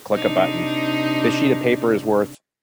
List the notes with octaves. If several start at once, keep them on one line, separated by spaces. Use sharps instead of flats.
C3 D4 D#4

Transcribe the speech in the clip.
Click a button. This sheet of paper is worth,